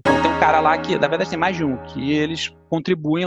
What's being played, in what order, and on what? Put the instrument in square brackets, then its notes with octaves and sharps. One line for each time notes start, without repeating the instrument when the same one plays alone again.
[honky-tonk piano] E2 C#4 D#4 C#5 A#5 G#6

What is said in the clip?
Então tem um cara lá que, na verdade, tem mais de um, que eles contribuem